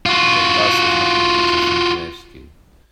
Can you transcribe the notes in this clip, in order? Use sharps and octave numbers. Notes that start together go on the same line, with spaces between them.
F4 F#4